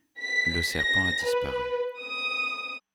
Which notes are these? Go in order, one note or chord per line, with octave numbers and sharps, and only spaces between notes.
B6
A#6
B4
D#6